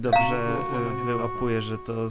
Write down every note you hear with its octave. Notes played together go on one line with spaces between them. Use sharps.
F#4 F5 A#5 C#6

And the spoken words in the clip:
dobrze y, wyłapuje, że to